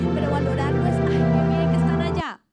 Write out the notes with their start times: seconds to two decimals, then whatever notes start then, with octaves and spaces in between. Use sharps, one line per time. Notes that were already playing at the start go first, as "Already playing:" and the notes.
Already playing: E2 C3 F3 A#3 A4
0.48 E2 C3 E3 A#3 G4
0.82 E4
1.85 E2 D3 A3